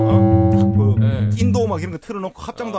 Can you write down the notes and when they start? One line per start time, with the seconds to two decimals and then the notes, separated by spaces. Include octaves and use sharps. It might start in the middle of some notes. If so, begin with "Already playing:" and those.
Already playing: A2
0.11 G2
0.32 F#2
0.53 G2
0.75 G#2
0.97 A2
1.12 A2
1.18 G#2
1.40 G2